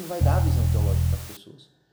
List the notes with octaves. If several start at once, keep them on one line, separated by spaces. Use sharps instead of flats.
E1